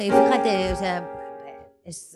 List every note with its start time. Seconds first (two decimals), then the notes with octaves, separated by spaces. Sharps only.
0.09 A#3 C#4 G4 G#4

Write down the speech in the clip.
y fíjate, o sea, es,